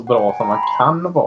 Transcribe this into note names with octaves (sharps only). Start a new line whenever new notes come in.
F#5
G5
G#5
A#5
B5
C6